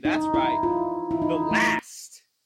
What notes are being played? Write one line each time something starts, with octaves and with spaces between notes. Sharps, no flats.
D#4
E4
F4
E4
D#4
A3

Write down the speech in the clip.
That's right. The last